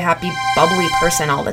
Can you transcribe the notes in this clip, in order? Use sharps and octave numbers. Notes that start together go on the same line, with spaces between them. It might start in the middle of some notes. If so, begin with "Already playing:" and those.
G5 C6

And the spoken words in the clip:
happy, bubbly person all the